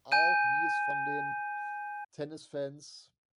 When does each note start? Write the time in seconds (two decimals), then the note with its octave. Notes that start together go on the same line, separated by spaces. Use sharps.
0.12 G#5 G6 D#7